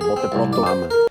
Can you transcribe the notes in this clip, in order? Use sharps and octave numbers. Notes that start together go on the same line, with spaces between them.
G#4
C4
C2
D5
C5
A#4